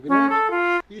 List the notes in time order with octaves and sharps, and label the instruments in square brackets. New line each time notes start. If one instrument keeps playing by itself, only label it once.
[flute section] C#4
A4
F4